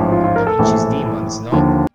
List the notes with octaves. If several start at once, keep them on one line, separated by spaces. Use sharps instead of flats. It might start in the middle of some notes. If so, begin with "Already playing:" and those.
Already playing: A1 G#2 F3
F4
F4
A#4
A4
A#1 A2 E3
E4
D#2 D3 F3